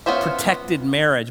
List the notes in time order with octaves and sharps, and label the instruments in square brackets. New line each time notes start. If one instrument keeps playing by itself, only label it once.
[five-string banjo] B3 C#4 F4 C5 E5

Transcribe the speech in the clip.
protected marriage.